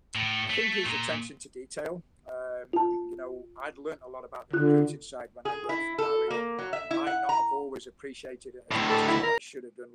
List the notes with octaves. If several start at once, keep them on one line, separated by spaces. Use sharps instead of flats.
A2
A3
A#2
F4 A5
D3 F4 F#6
G#4
E4
A4
A#3
F#3
E5
E4
F#5
A#5
D2 A2
A4
E4
A#4